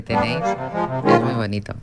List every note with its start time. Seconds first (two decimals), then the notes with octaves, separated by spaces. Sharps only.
0.10 G3 B3 D4
0.25 E3
0.40 G3 A#3
0.55 C3
0.72 F3 G#3
0.87 C3
1.02 D#3 G#3 C#4 F4
1.18 A#2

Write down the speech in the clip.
tenéis es muy bonito.